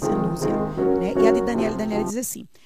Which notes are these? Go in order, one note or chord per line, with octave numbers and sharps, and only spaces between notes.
C3 D#3 G#3 C4 F4
C3 D#3 G#3 C4 F4
F#3 C#4 F#4 A#4 C#5
F#3 C#4 F#4 A#4 C#5
C3 F3 C4
C3 F3 C4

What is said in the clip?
Sanúzia, né? E a de Daniela, Daniela diz assim: